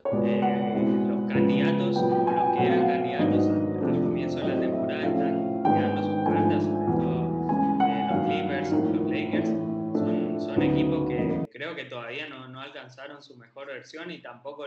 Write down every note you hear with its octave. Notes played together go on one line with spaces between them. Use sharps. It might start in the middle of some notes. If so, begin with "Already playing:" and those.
C#5
C#2 B2 G#3 B3 D5
F#5
B2 G#3 C4 E4
C#2 C#3 F3 G#3 B3
A#2 F#3 B3 G5
G5
G#5
G5
B2 F#3 A3 C4 F#5
F5
F#5
G#2 D#3 F#3 B3 D4 D#5
F2 C3 F3 A3 D4
A2 F#3 A3 C4 D#5
E5
A2 F3 A3 C#4 F5
G#2 D#3 G#3 B3 D4 G5
G#2 F3 A3 D4 G#5
E2 B2 G3 B3
C#3 E3 G#3 C#4 G#5
F#5
G2 D#3 F#3 F5
A2 F3 A#3 D#4
A2 E3 A3
A2 F3 A3 D4
D2 C#3 F#3 B3 D#4
E2 C#3 F#3 A#3 D#5